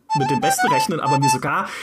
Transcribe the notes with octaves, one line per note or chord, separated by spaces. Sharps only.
A5
G5
A5
G5
F#5
B5
A5
A5
A5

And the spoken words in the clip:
mit dem Besten rechnen, aber mir sogar